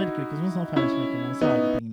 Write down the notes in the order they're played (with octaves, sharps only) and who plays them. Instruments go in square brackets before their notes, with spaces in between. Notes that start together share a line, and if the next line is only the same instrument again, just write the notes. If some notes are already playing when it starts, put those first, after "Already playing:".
Already playing: [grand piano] D#4 E4 F#4
C#4 E4
B3 D#4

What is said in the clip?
virker ikke som en sånn feinschmecker når han sager ting,